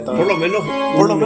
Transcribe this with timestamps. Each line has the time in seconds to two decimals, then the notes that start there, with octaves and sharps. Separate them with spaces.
0.17 C#6
0.67 C#4 C6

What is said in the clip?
estar. Por lo menos. Por lo uno.